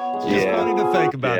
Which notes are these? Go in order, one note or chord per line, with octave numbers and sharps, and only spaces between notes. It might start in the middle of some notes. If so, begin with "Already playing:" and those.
Already playing: B3 C#5
G#3
F3
A4
B3 G#4
F4 G#4
F#4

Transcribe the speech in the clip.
It's just Yeah. funny to think about.